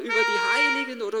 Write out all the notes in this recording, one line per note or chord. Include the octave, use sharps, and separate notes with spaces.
A#4